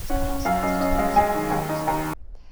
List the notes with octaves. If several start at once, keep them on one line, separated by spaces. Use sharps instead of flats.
C#4 F#5
C#4
F#2 F5
F#2 D#5
C#4 D#5
G#3 F5
G#3 G#5
D#3
D#2
D#4
D#2 A#5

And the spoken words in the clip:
Es kann auch sein, dass du es dir nicht erlaubst.